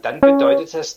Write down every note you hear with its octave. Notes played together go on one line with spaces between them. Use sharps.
C#4